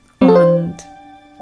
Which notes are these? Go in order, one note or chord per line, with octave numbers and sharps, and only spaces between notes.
C4
A4
C5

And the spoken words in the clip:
Und